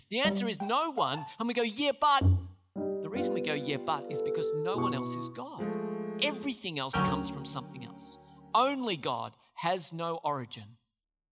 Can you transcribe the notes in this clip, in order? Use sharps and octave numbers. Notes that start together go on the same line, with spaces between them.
G3
G5
F5
A5
E7
F#2
G3 D#4
G3 B3 F4
A4
B2 E4 C#6
F3 G#3 A3
D2 F#3 C#4 A#4 G5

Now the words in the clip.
The answer is no one. And we go, yeah, but the reason we go, yeah, but, is because no one else is God. Everything else comes from something else. Only God has no origin.